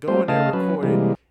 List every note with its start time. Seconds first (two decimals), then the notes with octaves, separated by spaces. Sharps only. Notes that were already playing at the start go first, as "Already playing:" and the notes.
0.08 G3 A3 A#3 C4 C5
0.28 C#3 A3 D#5 F5 A5
0.53 F#3 C#4 B4
0.83 C3 E3 G3 G#3 A#3